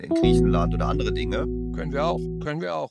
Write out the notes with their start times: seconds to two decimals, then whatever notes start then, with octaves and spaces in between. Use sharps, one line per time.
0.11 E4
0.23 A1 A2 E3 B3 F#4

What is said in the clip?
in Griechenland oder andere Dinge. Können wir auch, können wir auch.